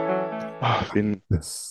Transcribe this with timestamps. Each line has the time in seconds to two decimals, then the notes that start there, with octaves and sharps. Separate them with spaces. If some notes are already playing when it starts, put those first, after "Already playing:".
Already playing: E3 C#4 E4 A4
0.08 F#3
0.31 A3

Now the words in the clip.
Ah, wen,